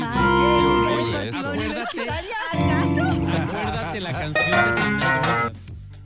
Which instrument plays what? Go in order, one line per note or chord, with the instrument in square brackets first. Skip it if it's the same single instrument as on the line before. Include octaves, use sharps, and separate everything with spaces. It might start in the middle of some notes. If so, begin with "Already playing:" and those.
[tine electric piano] C2 B5 F6 [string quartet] F4 A#4 C6
[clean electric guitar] F#2 C#3 E3 D4 E4 F4
[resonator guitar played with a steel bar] D#5
A#2
G#3
C3
A#2